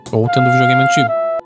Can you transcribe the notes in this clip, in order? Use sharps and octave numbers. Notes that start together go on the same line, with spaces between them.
F5
E5